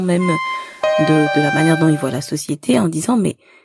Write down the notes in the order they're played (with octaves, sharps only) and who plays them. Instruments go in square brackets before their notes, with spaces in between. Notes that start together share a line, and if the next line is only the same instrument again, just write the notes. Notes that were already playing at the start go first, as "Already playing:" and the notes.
[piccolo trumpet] C6
[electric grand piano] D#5 C6 [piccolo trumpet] G5
[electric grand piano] D5